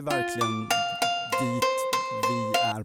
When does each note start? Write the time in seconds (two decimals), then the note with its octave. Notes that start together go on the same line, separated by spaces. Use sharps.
0.10 F4
0.41 D6
0.70 F5
1.02 F5
1.32 C5
1.62 C5
1.93 C5
2.23 C5
2.54 F5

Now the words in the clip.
verkligen dit vi är